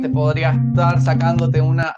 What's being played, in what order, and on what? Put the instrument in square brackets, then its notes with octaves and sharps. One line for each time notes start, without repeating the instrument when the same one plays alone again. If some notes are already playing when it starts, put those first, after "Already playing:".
Already playing: [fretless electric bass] C4
C3
C3
A#3
C3
C3
A#3
C3
C3